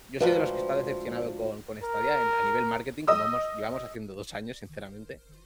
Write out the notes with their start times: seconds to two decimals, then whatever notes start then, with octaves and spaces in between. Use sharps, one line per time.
0.20 D2 G#2 F3 B4 F5 G5
1.83 A#4
3.07 D#5 D#6 E6